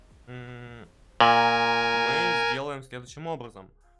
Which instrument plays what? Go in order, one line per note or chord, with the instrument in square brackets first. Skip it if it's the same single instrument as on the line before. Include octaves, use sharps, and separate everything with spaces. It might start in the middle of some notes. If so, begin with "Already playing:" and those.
[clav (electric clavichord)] A#2 [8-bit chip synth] A#4 G#5